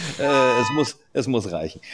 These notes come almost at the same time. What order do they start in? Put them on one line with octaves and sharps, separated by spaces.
A5 D#6 B5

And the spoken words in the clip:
äh, es, muss, es muss reichen.